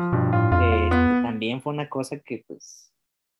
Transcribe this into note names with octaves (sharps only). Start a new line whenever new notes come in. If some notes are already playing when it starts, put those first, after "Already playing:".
Already playing: F3
G2 B2
A2 F4
F2 F4
E2 F4
B3